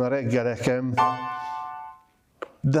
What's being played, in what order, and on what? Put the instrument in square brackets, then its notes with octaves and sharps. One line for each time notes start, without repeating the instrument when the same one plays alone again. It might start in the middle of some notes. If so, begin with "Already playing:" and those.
[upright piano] F#5 A5 C6 D6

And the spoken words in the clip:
a reggeleken, de